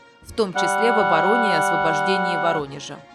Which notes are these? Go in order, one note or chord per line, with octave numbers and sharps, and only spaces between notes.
G3 F#5